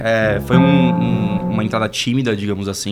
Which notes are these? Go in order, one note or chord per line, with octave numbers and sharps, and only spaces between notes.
C#2
C#3 F3
B1 F#3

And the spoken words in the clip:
É, foi um- um- uma entrada tímida, digamos assim.